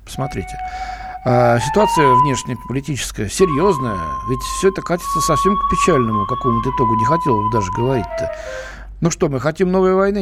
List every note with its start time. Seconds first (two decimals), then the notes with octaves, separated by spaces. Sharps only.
0.15 F#5
1.23 G5
1.41 G#5
1.59 A5
1.77 A#5
1.95 B5
3.40 C#6
3.50 C6
3.60 B5
3.70 C6
5.03 C#6
6.10 C6
6.28 C#6
6.47 C6
6.65 B5
7.73 A#5
7.91 F5
8.09 E5
8.27 D#5
8.45 C5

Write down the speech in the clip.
Посмотрите. А, ситуация внешнеполитическая серьезная, ведь все это катится совсем к печальному какому-то итогу. Не хотел бы даже говорить-то. Ну что, мы хотим новой войны?